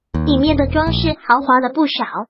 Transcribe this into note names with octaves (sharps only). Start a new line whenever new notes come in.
D#2
E1
A#1